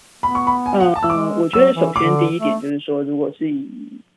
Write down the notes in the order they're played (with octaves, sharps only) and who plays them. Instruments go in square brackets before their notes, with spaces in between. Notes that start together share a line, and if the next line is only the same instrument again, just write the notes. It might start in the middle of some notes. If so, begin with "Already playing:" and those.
[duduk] B3 [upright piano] B5
[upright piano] C#6
B5
G#5
F#5
A5
E6
[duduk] G#3 [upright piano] D6
[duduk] F#3 [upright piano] E6
[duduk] E3
[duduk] D3 [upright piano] D6
[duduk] A3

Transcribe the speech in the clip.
嗯，我觉得首先第一点就是说，如果是以